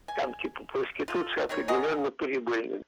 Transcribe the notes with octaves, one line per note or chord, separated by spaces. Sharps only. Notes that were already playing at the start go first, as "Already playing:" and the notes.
G#5
F4 A4
D#3 C4 A#4 C#5
F#4 G#4 A#4 D#5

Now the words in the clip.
Там типа проституция определенно прибыльна.